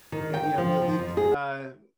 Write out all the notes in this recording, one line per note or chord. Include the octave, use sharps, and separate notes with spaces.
D#3
G5
F3
F3
F2
G#4